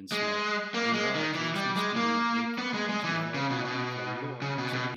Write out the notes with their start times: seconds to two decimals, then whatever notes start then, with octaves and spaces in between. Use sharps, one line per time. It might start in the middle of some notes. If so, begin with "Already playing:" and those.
0.12 G#3
0.74 A#3
0.94 G#3
1.15 D#3
1.35 E3
1.56 G3
1.76 G#3
1.96 A#3
2.58 B3
2.74 G#3
2.89 G#3
3.04 E3
3.34 C#3
3.50 B2
3.65 B2
4.42 C#3
4.58 B2
4.73 B2